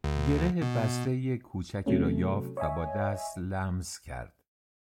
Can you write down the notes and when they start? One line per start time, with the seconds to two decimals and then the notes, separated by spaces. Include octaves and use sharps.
0.04 D2
0.62 B2
1.86 C3 F#3 A3 C#4
2.57 C#5 D#5 E5 G#5